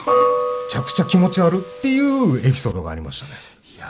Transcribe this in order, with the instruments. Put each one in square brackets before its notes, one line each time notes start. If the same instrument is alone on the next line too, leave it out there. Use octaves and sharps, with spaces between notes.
[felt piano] B4 D5 C#6 D#6